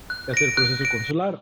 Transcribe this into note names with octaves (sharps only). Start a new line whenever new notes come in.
F#6
A#6 D7
F#6
A#6 D7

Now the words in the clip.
y hacer el proceso consular.